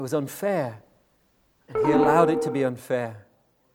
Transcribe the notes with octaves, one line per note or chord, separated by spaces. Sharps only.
A4
D#4
C4
A#4